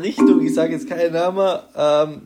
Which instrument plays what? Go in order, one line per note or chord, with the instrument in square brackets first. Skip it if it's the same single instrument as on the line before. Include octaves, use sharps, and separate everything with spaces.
[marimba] B3 C4 D4 D#4 G4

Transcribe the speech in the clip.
Richtung, ich sage jetzt keinen Namen, ähm,